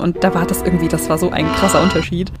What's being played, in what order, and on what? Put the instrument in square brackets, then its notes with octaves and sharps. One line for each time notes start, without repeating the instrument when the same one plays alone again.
[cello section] B2 B3 E4 [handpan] F#4 G4 A#4
[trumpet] A3 [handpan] C4 C#4 G4 [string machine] B5 F6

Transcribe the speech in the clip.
Und da war das irgendwie, das war so ein krasser Unterschied.